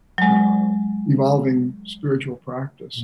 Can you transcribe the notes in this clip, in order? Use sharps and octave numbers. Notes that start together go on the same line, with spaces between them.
F#3 G#3